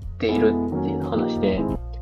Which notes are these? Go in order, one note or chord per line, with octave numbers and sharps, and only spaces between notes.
B2 G#3 B3 E4 A4
D#3 F#3 A#3 C#4
A#2 F3 A#3 D#4 G4
D#3 G#3 C4 E4 G#4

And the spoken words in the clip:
ているっていう話で、